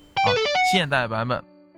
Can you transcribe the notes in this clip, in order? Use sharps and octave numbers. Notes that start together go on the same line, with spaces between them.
G5
B4
A4
D5
F#5